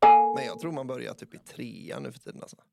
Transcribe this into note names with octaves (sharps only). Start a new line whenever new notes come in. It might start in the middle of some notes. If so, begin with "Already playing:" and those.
A#3 A4 G#5